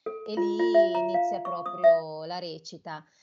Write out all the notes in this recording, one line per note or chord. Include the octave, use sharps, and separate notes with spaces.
A4
F4
F4
E5
A#5
F5
C#6
D#6
E5